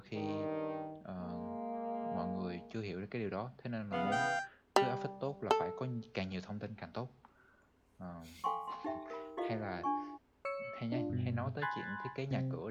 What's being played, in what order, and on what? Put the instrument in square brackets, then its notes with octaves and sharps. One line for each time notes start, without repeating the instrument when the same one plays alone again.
[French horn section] G2 D#3
G#3 A#3
[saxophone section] C#3 E3 B3 [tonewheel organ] F5
[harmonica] G5
[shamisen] G3
A4
[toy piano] A4 F5 G5 G#5 C6 C#6
C6
D#4 G4 E5 G5
A#4 B5
E4 F4 G4 A4 D#5 F5
D4 G#5 C#6
[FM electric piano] C#5 E6 C#7
D4 F4
G2 B2
G#5 B5 C6 F#6 G#6 A6
C3 C4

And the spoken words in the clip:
khi uh, mọi người chưa hiểu được cái điều đó. Thế nên là muốn cứ áp phích tốt là phải có càng nhiều thông tin càng tốt. Uh, hay là hay nhá hay nói tới chuyện thiết kế nhà cửa